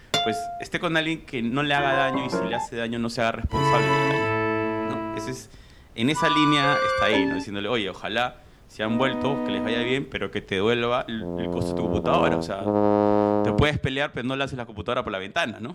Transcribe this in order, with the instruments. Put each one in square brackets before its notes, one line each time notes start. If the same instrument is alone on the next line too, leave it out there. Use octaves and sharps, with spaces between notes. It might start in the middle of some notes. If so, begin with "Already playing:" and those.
[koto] F5
[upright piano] D#2 F4 A6 F#7
C5 F#5 G6
A1 C3 D5 B5 C#6 C7
F3 F#3 C#4 E4 A#4 C5
G#5 A5
[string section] C#3 B5 [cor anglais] E4 [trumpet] A4
[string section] A2
[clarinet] B5 [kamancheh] D6 F#6
[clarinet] C5
[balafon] C#4 G4 D5 [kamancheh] A5
[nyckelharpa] B3 D#4
[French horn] F2
E2
G#2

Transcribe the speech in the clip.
pues esté con alguien que no le haga daño y si le hace daño no se haga responsable del daño. ¿no? Ese es, en esa línea está ahí, ¿no? diciéndole, oye, ojalá se han vuelto, que les vaya bien, pero que te devuelva el, el costo de tu computadora. O sea, te puedes pelear, pero no le haces la computadora por la ventana, ¿no?